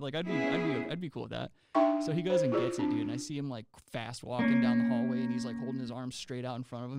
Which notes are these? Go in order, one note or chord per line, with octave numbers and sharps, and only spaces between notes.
B3 C#4 E4 G#4
D4 D#4 E5 G5 C#6
C5
E4 F4 G#4 D5
C4 D4
A#3 C#4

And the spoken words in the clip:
Like I'd be I'd be I'd be cool with that. So he goes and gets it, dude, and I see him like fast walking down the hallway and he's like holding his arms straight out in front of him.